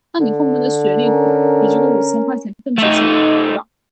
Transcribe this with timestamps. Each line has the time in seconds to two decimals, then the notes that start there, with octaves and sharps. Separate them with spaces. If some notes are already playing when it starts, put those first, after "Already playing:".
0.20 D3
1.03 C#4 A#4
2.78 A3 D#4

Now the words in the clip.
那你后面的学历比这个五千块钱更值钱，对吧？